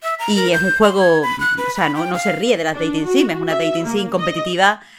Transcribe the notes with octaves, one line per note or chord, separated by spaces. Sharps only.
E5
A#5
A#4
G6
C6
G#6
B5
F#6
B4
B5
G5
F5
D4
F#4
E5
A#3
D#5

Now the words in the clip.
Y es un juego, o sea, no, no se ríe de las dating sim, es una dating sim competitiva,